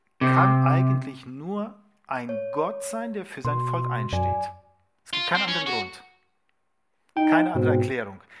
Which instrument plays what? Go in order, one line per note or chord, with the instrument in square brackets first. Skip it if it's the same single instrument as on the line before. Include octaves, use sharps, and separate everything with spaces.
[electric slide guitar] C3
[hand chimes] C#5
[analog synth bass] B2 [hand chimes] C6
[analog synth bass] F#2 [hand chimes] D5 G#5
[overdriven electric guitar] F4
C4
C#4
F#4
[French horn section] D#4 [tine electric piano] G5
[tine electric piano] G#2 B2 [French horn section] C4